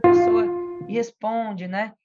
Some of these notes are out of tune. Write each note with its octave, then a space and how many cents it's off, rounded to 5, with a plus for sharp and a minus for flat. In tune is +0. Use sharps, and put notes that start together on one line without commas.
F4 +10